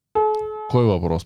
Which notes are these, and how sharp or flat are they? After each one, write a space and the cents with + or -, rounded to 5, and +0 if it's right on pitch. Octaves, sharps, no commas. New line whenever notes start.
A4 -45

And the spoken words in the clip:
Кой въпрос?